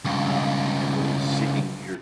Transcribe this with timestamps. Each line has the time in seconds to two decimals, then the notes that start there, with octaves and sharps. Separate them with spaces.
0.05 C#2 G2